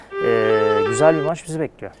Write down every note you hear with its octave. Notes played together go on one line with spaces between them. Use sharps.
G4
A4
G4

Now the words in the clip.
E, güzel bir maç bizi bekliyor.